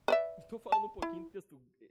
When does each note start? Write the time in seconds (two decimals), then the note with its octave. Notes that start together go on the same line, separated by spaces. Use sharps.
0.08 B4 D5 E5
0.72 A5
1.02 E4